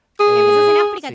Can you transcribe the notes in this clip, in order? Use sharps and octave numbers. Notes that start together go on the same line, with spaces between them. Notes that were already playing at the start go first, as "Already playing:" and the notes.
G#4